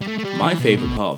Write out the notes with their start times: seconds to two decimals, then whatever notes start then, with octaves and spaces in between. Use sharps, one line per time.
0.01 G3
0.08 A3
0.18 A3
0.25 G3
0.42 E3
0.59 B2
0.77 B2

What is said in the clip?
My favorite part